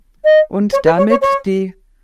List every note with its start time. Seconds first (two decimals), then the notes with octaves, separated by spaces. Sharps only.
0.24 D#5
0.72 C#5
0.85 B4
0.97 C#5
1.09 C#5
1.21 C#5